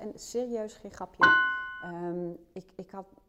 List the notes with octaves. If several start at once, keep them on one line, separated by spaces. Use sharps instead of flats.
C6 F#6